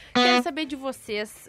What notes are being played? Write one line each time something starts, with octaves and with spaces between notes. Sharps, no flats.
B3